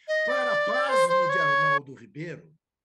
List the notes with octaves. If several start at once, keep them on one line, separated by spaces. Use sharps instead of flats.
D#5
D5
C5
C5
C#5